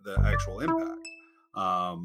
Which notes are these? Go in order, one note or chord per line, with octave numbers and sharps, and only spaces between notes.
G1
D5
E4
E7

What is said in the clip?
the actual impact. Um,